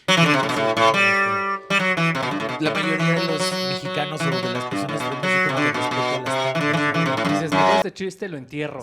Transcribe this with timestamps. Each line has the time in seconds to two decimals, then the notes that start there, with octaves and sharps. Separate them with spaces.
0.08 F#3
0.17 E3
0.26 D3
0.33 C3
0.43 A2
0.49 B2
0.56 A2
0.77 A2
0.94 G3
1.70 G3
1.79 F#3
1.97 E3
2.15 C3
2.23 B2
2.31 G2
2.40 A2
2.49 B2
2.65 A2
2.75 G3
2.83 F#3
2.99 E3
3.16 F#3
3.29 F#3
3.40 F#3
3.52 F#3
3.85 F#3
4.20 E3
4.32 F#3
4.43 F#3
4.55 B2
4.71 G2
4.89 A2
5.00 B2
5.12 B2
5.23 F#3
5.49 C3
5.57 D3
5.74 B2
5.91 B2
6.26 C3
6.55 E3
6.61 D3
6.73 E3
6.77 D3
6.94 E3
7.06 C3
7.17 A2
7.25 F#2
7.29 G2
7.52 F#2